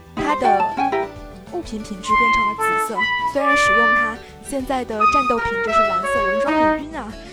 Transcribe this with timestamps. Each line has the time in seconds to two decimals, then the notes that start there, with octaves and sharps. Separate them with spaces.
0.17 D#4 E4 G4
0.29 C5
0.43 F#4 D5 G5
0.60 A5
0.77 C#4 G5 G#5
0.92 E4 G4 A#4 B4
2.05 C6
2.58 A4
2.95 B5
3.39 D5
5.01 D#6
5.38 A#4
5.68 E5
6.04 C#5
6.46 D#4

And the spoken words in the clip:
它的物品品质变成了紫色。虽然使用它，现在的战斗品质是蓝色，有的时候很晕啊。